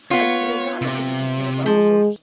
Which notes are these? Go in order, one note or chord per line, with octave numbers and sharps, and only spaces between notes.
B3 F4 C#5
C3
F3 G#3